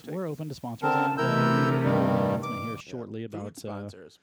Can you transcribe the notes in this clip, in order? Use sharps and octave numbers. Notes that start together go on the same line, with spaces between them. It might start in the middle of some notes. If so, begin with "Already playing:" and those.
D3 C4 A#4 A5
C3 E3 A3 E4 A#4 E6 G6
G2 D#3 G3
D6